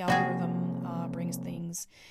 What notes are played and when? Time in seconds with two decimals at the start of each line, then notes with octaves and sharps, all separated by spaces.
0.08 C3 F3 G3 A#3 F#4 G#4